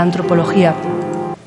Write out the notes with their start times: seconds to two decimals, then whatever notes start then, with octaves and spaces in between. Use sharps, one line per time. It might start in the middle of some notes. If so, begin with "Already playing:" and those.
Already playing: G#1
0.22 G#2 F3 G4
0.54 G#1
0.84 G#2 F3